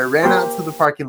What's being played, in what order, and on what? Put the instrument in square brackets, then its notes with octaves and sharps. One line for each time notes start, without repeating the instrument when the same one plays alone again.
[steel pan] A#3 G4 C5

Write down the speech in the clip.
I ran out to the parking